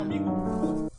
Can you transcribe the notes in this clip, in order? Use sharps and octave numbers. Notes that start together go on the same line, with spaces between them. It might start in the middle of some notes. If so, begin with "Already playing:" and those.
Already playing: D#3
G2
F#3
A3
D#3